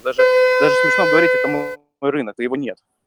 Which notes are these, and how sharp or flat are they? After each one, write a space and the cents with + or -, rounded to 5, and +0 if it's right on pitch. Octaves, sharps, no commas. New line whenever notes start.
B4 +45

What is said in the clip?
Даже, даже смешно говорить, это мой рынок, а его нет.